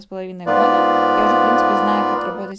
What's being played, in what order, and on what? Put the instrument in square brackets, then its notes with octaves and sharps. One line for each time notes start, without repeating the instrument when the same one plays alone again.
[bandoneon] G#2 A#3 B3 F4 B4 D5